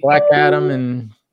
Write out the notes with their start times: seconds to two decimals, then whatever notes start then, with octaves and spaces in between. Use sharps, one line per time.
0.13 D5
0.37 F#4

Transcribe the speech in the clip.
Black Adam, and